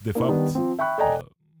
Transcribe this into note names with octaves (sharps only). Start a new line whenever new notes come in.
A#3 D4 E4
D#3 G3 B3 D4
F3 C4
E5 G5 B5 C#6 F#6
A4 D5 D#5 G5 G#5 A#5